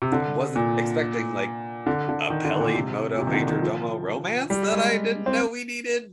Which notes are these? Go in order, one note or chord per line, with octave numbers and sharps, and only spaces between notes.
C3
D3
A#2
D3
D3
D#3
D3
A#2
C3
A#2
C3
D#3
D3
D#3
F3
G3
G#3
C4